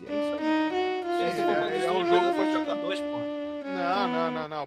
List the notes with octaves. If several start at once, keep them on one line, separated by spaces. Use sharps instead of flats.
D4
D#4
F#4
F4
F4
F#4
F4
D#4
D4
C#4
B3